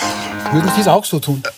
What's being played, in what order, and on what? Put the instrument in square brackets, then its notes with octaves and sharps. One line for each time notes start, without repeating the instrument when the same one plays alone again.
[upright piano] G#2 [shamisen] F3
[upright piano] G#2
[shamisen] G#3
[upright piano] G#2
[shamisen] C4